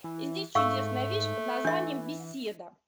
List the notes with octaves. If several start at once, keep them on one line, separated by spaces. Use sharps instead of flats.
E3
G#2 A3 F5 C#6 E6
E3 D4 E5